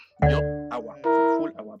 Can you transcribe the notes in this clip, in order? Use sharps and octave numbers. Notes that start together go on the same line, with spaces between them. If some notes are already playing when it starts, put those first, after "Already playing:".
D2 D3 D5 F#5
E4 A#4